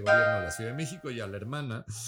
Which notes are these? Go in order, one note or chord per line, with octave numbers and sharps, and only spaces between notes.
D#5 F5 G5